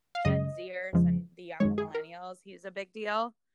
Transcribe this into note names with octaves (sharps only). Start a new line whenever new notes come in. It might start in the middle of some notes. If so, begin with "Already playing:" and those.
F5
F#2 C#3 G#3 D#5
F2 C#3 F3 G#3
F#2 D#3 G#3 C#5
G#4
A#4